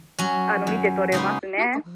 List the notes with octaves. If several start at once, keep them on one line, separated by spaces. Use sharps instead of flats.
F#3 C#4
F#2
C#3 G#3 B3 D#4